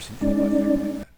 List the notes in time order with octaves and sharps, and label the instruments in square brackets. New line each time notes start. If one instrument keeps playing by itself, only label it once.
[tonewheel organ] G#3 C#4 D#4 D5